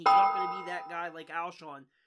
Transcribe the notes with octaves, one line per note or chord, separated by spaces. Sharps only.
A#4 G5 B5 D#6